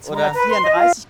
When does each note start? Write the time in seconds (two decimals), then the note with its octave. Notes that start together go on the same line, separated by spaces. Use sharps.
0.15 A#5
0.34 B4
0.50 C6
0.63 D#5
0.75 F4